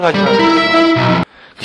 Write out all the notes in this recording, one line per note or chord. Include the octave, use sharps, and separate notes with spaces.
G3
A#4
E4
E5
E4
B1
F2